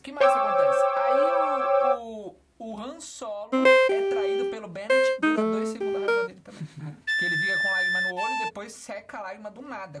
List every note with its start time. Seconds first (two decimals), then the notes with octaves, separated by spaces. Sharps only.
0.20 C5 C#5 G5 D6 E6
3.53 C4
3.65 C5
3.89 G4
4.90 C5
5.23 D#4
5.38 A3
5.81 G4
6.08 A#4
7.07 A6
8.17 A5